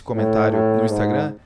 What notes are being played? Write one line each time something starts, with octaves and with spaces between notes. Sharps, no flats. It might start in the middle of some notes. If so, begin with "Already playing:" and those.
A2
A2
G#2